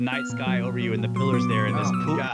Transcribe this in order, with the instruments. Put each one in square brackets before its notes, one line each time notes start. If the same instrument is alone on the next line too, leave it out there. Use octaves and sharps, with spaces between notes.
[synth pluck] B3 F6
A#2
F#3
A#2
F#3
A#2
F#3 C6
B3 D6
A#2 C#6
B3 D6
D#6
F#3
E6
A#2 A#5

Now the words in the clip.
night sky over you and the pillars there and Oh this pool, God.